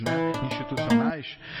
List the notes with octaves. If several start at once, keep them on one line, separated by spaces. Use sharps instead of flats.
E3
D4
D4
D#3
A#3